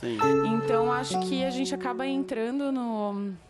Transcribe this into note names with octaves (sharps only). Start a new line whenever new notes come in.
C#3 A4 A5 E6
F#3 F#4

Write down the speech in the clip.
Sim. Então acho que a gente acaba entrando no,